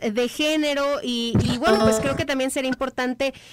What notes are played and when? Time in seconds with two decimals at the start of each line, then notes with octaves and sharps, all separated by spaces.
1.67 A3
1.73 G#4
1.80 A3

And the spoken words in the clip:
de Género y, bueno, pues creo que también sería importante